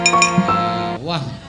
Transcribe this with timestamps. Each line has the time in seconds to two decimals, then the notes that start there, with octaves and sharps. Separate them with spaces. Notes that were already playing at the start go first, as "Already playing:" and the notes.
Already playing: F3 A#3 F4
0.13 C#6
0.48 E6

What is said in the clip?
Ah, wah.